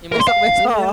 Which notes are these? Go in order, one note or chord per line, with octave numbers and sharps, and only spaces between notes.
A#4
C6
F5